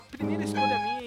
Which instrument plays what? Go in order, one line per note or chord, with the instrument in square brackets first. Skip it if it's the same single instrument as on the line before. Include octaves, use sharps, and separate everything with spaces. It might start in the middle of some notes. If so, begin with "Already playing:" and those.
[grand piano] G#2 G3 G#3
[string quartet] G#5